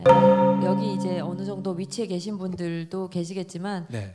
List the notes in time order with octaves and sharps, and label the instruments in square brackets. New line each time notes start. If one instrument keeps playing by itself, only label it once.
[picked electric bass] C#3 G3 [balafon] C5 A#5